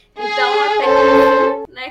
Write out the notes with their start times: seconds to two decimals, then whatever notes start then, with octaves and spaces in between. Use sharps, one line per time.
0.21 G#4
0.83 C#4 A4 C5